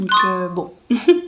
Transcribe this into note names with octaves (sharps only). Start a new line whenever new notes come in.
C6 C#6 D#6 F#6 A6